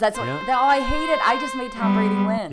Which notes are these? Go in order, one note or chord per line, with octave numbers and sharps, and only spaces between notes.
C5
G3 B3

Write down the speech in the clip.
That's what. Yeah. that- oh, I hate it. I just made Tom Brady win.